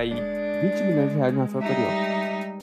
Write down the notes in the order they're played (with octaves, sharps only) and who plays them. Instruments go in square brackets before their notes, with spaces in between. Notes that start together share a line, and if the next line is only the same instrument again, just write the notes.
[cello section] G#3 [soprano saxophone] D4
[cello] G3 D#4 [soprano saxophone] E5